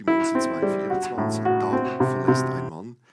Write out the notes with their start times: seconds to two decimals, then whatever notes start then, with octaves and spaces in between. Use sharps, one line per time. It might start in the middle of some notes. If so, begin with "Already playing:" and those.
0.08 E4
0.35 C4
0.62 G3
0.90 F#4
1.18 A2
1.45 F#4
1.73 C4
2.00 C3
2.28 C3